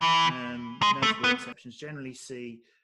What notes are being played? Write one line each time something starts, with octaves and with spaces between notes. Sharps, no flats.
E3
G#3
A3
B3